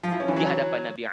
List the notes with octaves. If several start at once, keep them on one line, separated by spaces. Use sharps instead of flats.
F3
E4
C#4
E3
F#3